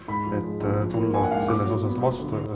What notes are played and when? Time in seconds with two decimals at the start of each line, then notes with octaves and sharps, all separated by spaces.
0.08 G#2 B5
0.26 F3
0.43 G#3
0.61 A#1
0.78 F3
0.97 A#3
1.14 D4 G#5
1.23 F#5
1.31 G#2 F5
1.40 F#5
1.48 A#2 D6
1.66 F#3
1.85 B3
2.02 B1
2.19 D3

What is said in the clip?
et tulla selles osas vastu,